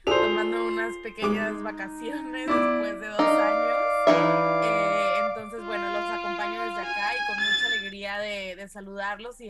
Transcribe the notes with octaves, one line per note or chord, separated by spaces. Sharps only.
F4 G#4 A4 C5 D5 F7
G#3 D#4 D6
B3 E4 D5 D6
D#4 D5 F5 D6
E3 D#4 E5
F4
G#5
A6